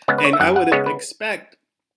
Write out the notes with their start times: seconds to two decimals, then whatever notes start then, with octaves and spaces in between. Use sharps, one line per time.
0.08 C#3 G#3 B3
0.18 B4
0.25 C#5
0.33 E5
0.40 F#2 F#5
0.56 F#5
0.72 C#3 G#3 B3 C#5
0.86 B4